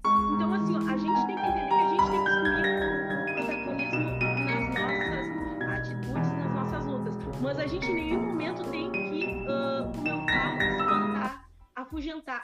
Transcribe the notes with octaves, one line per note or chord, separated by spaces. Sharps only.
G#3 C#6
G#2
E3
D#4
A#5
B3 G#5
G5
G2 G#5
G3 A#5
G2 B5
G3 G6
G#6
G2
A#6
D#3 G#6
G2 G#6
D#7
A#3 E7
D#7
B1
D#7
B2 E7
B1 D#7
D#7
A#3 C#7
G2 A#6
B6
E3 A#6
D#4
B2 G#6
E1
E2
E1
G#3
E2
C#3
C#4
A#3 C#7
A#1
A#2
C#4
G3 D#7
B1 E7
A#2
B1
D#3 E7
A#6
G1 B6
G2 A#6
E6
G#3 D#6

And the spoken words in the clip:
Então, assim, ó, a gente tem que entender que a gente tem que assumir o, o, protagonismo nas nossas atitudes, nas nossas lutas. Mas a gente em nenhum momento tem que, uh, como eu falo, espantar, afugentar.